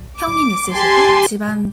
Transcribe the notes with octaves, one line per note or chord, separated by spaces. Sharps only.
D6
G4 G#5 A5 C6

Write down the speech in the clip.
형님 있으시고 집안